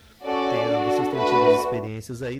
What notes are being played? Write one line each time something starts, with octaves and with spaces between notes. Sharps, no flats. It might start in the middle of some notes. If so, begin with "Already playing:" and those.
C#4 F#4 A4 D5
D4 F#4 A4
A3 D4 F#4 B4